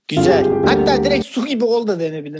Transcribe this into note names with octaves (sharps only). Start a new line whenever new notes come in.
G#1 G2 D3 F4
G#4
G4
G#4
G4
D2 D3 G3 A#3 G4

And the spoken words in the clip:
Güzel. Hatta direkt su gibi ol da denebilir.